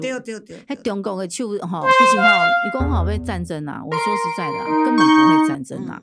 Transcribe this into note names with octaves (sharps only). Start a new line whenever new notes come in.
C5
F5
E2
A#4 C6 D7
D#4
C#6 G6